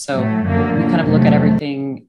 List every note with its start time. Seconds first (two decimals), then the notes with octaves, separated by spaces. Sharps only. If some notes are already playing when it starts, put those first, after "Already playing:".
0.17 A2 F#3 A3
0.47 F#2 D3 F3 A#3
0.78 A#2 F#3 A#3
1.07 F2 C3 D#3 F#3 A3